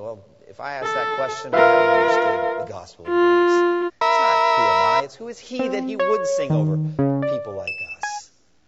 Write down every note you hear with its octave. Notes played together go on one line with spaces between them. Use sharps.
A4
F4 A#4 B4 E5 F5
F4
A#4 E5 B5
C4
C#5
D#3
C#3
D5
E7
G#5